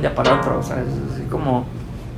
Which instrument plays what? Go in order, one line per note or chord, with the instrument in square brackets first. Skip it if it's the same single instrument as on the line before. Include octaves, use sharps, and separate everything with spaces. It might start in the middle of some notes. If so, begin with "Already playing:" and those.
[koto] C#3 F3 G#3 A#3 A#4